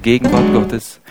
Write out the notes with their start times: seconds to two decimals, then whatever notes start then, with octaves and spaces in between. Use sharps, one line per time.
0.24 C4
0.28 D4
0.32 G#3
0.36 F#3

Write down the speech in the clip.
Gegenwart Gottes,